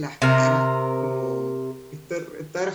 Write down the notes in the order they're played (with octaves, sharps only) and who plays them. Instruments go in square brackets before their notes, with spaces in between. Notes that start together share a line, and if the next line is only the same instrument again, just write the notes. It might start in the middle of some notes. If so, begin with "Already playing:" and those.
[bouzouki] C3 A#4